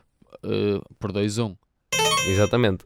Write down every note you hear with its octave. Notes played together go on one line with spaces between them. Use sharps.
C5
A4
D#5
C#6
C5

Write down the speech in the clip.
uh, por 2-1. Exatamente.